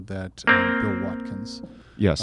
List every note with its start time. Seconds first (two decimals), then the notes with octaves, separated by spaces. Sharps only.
0.47 A#3 C4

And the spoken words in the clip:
that um, Bill Watkins Yes.